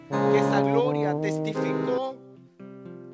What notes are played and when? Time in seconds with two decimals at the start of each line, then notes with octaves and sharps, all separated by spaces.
0.11 A#2 C#3 F3 G#3
0.82 D3
1.18 D#3
1.54 C3 D#3 E3 G#3 C4